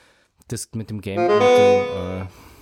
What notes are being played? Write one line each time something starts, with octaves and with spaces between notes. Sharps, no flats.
F3
G#3
B3